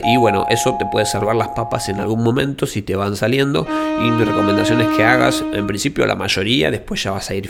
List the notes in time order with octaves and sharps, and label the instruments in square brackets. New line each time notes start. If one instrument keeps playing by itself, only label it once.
[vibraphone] F5 G#5
[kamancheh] D#4 D#5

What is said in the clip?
Y bueno, eso te puede salvar las papas en algún momento si te van saliendo. Y mi recomendación es que hagas en principio la mayoría, después ya vas a ir